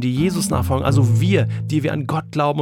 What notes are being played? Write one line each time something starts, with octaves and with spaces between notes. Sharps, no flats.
G3 A3
F2
A2 E3